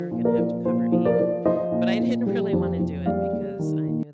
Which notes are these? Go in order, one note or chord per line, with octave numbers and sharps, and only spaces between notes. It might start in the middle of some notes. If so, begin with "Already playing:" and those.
Already playing: F3
A#2
A#4 D5
F3
A#2 C5
F3
A#4 D5
F3
F3 C5 D#5
A#2
A#2
G3
F2
F2
G3 D5 F5
G3
D#3
A#2